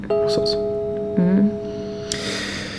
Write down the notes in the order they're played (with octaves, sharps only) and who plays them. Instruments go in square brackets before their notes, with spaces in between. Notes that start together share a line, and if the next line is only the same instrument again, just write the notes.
[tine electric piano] G#4 E5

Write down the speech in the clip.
hos oss. Mm.